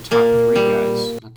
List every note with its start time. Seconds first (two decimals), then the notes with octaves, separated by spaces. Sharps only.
0.11 A#2 A#3
0.55 G3